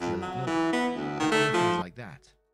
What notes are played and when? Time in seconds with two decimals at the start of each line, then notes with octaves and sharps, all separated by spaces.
0.01 F2
0.22 F#3
0.47 E3
0.73 B3
0.96 D2
1.19 D#3
1.32 A3
1.54 F3